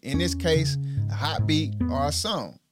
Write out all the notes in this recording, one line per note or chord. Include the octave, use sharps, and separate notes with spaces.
E2 C#4
C#3
G#2
G#2
E2 B3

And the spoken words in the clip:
In this case, a hot beat or a song.